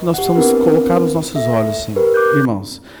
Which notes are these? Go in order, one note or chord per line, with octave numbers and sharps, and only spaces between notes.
G4 F#5
B3 C4 D4 E4 A#4 B4
A4 E5
G4 A#4 B4
D6 F#6 G6